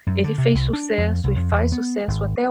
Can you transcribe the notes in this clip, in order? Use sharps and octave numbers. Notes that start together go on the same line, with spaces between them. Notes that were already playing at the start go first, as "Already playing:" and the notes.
F#2
D3
C3
C2
D4
F2
C2
F2
E2
B3
G#1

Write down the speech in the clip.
ele fez sucesso e faz sucesso até